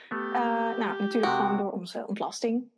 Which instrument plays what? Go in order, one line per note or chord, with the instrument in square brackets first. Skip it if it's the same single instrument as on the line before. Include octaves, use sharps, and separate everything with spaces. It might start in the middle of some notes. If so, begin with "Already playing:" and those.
[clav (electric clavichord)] A3 B3 [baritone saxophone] G4
[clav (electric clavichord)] C3 G#3 A#4 [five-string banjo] F#4 [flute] G5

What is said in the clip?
Uh, nou, natuurlijk gewoon door onze ontlasting.